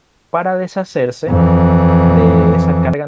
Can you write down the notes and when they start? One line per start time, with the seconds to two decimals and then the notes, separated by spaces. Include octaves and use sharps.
1.28 F2 E3